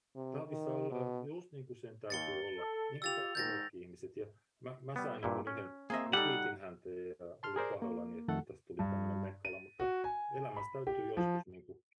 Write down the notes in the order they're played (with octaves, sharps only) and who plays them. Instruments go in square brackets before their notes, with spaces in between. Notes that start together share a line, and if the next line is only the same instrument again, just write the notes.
[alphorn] C3
D#3
B2
[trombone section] D#2 [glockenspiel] A6 C#7 G7
[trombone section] A4
[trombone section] F4 G4 [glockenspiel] E6 A6 F7
[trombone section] G#2 D#3 [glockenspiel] G6 A6 A#6
[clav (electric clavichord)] G3 B3
G2 A#2 E4
C#4
[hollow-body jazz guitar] A#3 C4 E5 [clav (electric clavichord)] G#4 D#5
[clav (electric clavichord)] G3 A4 [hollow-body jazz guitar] D#4 G4 [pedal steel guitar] F#5
[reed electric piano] A5 C6 F6
G#4 A#4 C5 D5
A#3
F2 D#3 A3 A4 F#5
[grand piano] G2
D#7
F#4
G#5
B5
G4
F3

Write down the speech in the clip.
Taavissa olla just niin kuin sen täytyy olla, niin kuin kaikki muutkin ihmiset. Ja mä, mä sain niin kuin yhden mä kiitin häntä ja olin pahoillani, että tästä tuli tämmöinen mehkala, mutta elämässä täytyy joskus niin kuin